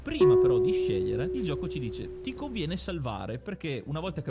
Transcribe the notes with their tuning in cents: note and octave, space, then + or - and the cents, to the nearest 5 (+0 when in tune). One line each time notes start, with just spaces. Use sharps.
F#4 -10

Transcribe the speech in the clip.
Prima però di scegliere, il gioco ci dice ti conviene salvare perché una volta che